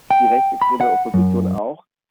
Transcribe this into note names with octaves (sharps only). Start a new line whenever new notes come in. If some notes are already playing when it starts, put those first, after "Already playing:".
G5
B5
F#5
F#2